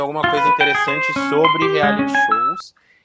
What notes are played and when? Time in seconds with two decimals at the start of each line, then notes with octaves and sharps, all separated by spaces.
0.24 F4
0.37 B4
0.61 G5
0.75 G#4
0.88 C5
1.16 C#4
1.45 C6
1.62 G4
1.83 G#3
1.99 C#4
2.15 G#5
2.32 E6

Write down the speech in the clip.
alguma coisa interessante sobre reality shows.